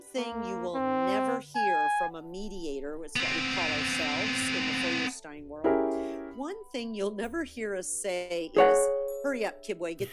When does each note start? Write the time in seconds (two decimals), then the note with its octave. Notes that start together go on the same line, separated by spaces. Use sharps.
0.17 A#3
0.75 C4
1.56 G#5
3.16 B3 C4
5.64 C#4 E4 G4 G#4 A#4
8.57 G#4 C#5 F#5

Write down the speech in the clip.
thing you will never hear from a mediator, it's what we call ourselves in the Feuerstein world. One thing you'll never hear us say is, hurry up, Kibwe, get